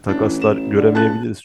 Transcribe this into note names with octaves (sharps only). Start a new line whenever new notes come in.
A1 D4
E3
E7
D3
C#2 A5 F#6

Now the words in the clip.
takaslar göremeyebiliriz.